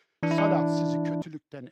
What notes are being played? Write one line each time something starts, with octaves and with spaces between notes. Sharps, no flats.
E3 D4
E4
D4